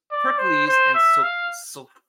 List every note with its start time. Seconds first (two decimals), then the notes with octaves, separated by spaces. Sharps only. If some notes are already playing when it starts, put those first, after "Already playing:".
0.11 D5
0.39 C5
0.67 C5
0.95 E5
1.23 F5